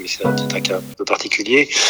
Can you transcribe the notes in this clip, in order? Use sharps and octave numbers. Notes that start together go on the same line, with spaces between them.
C#3 G#3 B3 B4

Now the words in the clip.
mais c'est un cas un peu particulier.